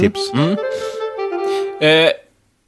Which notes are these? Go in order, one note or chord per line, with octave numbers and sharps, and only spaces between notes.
G4
D5
A4
C5
A4
A4
G4
F4
G4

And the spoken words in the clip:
Tips. Eh,